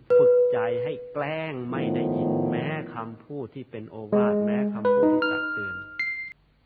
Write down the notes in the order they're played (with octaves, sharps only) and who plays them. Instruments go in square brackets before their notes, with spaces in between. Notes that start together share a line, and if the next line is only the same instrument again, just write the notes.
[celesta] B4
[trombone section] A2 D#3 F3 B3
[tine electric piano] G#3
B4
D#4
F6
C7